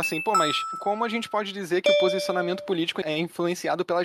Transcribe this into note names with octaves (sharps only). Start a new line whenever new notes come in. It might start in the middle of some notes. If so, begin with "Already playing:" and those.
E7
E6
D5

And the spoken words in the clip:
assim, pô, mas como a gente pode dizer que o posicionamento político é influenciado pela